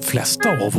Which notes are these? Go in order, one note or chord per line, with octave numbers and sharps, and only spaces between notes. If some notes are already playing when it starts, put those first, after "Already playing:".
Already playing: C#3 E3 C4
G#4